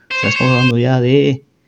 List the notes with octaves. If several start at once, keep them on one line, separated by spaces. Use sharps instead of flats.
C5
C#5
C5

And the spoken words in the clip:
O sea, estamos hablando ya de